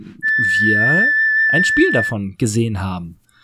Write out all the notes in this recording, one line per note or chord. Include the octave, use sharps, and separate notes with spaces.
A6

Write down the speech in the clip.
wir ein Spiel davon gesehen haben